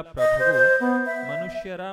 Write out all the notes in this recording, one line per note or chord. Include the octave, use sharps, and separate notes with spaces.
D#5
C5
C5
B3
E5